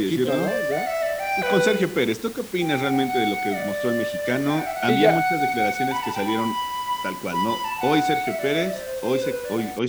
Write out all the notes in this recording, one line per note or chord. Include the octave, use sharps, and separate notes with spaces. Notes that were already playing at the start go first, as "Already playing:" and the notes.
C5
D5
F#5
E5
D5
G5
B4
G5
F#5
F#5
F#5
D5
G5
F#5
E5
F#5
B5
A5
G5
B5
B5
B5
B5
A5
F#5
E5
D5
E5
D5
C5
C5
B4
B4
D5
F#5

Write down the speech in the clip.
decirlo. ¿no? ¿Ya? Pues con Sergio Pérez, ¿tú qué opinas realmente de lo que mostró el mexicano? Había muchas declaraciones que salieron tal cual, ¿no? Hoy Sergio Pérez, hoy se, hoy, hoy